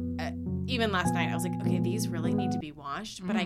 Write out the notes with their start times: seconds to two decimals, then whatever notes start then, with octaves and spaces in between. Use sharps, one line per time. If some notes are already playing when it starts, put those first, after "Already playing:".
Already playing: F2 F3 B3
0.46 F2 C#3 F#3
1.05 A#2 F3 B3 G#5
1.64 A#2 F3 G#3 B3
2.24 G#2 D#3 G#3 B3
2.38 F#5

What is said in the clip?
Uh, even last night, I was like, okay, these really need to be washed, but I